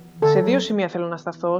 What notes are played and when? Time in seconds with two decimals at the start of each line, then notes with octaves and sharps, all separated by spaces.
0.22 D3 A4
0.42 F#3